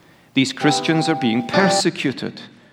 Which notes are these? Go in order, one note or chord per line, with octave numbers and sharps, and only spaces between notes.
C3 B3 C4
C3 F3 C4 D4